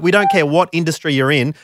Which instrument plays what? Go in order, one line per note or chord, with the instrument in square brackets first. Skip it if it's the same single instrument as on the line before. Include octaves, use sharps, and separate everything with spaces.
[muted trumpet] G5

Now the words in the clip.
We don't care what industry you're in.